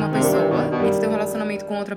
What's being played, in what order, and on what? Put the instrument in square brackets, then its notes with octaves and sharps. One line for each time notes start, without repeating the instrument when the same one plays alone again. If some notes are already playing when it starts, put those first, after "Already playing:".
Already playing: [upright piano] D#3
[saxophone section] C3
[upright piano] G3 A#3 D4
[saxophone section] C3
[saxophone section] B2 [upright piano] D#3
[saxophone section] B2
[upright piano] G3 A#3